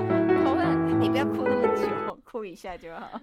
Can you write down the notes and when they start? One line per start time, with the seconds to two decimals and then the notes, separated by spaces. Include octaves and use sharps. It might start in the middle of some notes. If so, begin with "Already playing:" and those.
Already playing: A2 A3 F#4
0.10 F#3 E4
0.29 F#4
0.36 F#2 E4
0.64 E3 E4
0.92 A2
1.19 G#3
1.46 G#3 B4
1.64 A4
1.73 G#3
1.83 G#4